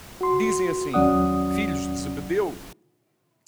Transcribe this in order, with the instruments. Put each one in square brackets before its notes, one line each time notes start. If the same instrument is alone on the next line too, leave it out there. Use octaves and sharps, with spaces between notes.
[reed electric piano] F#4 C6
D#2 F#3 C#4 D5 F#5 D#6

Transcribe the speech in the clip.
dizem assim: Filhos de Zebedeu,